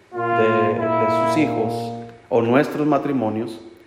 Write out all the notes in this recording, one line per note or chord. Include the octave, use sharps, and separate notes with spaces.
A#2 F4
E4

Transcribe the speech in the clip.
de, sus hijos o nuestros matrimonios